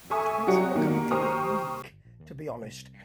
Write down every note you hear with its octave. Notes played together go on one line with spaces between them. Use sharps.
A4 E5 G#5 C#6 D#6
F#3 G3 F#4 G4 C#7
D#3 A#3
G4 C5 A#5 C#6 D#6 F6